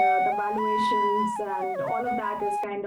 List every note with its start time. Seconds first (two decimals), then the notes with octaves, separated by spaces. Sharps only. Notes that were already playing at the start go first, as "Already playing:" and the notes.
Already playing: F#5
0.32 G#5
0.58 B5
1.36 G#5
1.49 G#5
1.62 F#5
1.75 C#5
1.88 F#5
2.05 F#5
2.22 B5
2.40 G#5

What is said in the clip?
uh, the valuations and all of that is kind